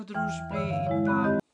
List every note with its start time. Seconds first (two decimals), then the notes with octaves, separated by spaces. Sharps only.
0.14 E2 E3 G5 F6
0.51 G2 D3 E3 C#5 E6
0.71 F5
0.87 G#3 E4 C#5
1.07 C4 B5 F#6
1.24 F2 D#3 C4 G4 D#5 G6